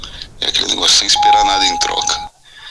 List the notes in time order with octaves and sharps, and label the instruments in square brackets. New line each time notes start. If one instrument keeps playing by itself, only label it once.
[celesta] G#5